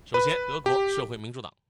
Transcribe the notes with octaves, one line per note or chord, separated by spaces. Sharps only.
B4
G4